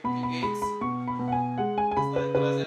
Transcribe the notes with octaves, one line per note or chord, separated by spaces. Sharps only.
B2 B5
B5
G#3 B5
B5
B2 C#6
B5
B2
F#5
G#5
G#3 F#5
G#5
G#5
C#3 B5
B4
C#3 B4